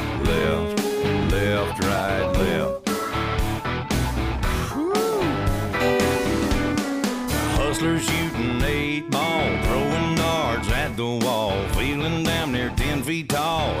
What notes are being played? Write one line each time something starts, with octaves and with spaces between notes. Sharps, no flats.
G#3
G#4
F5
C#5
G3
C#5
B1
F4 G#4 A#4 G5
F3 F#3 F#4
F3 A3 D4
C#3
B3 D4 G4
A2 D#3 F#3 G3 E4 C#7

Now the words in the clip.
left, left, right, left. Hustler shooting eight ball, throwing darts at the wall, feeling damn near ten feet tall.